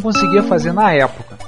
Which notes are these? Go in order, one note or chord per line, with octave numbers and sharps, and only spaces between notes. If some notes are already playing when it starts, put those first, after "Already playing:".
C#4 E6
A#3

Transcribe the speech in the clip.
conseguia fazer na época.